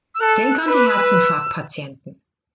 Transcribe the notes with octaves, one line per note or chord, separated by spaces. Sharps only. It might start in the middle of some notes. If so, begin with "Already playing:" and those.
E6
A4 F#6
F#6
B4 E6
D6
E6